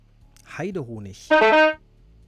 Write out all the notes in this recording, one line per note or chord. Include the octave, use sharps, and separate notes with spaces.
D#4
A3
D#4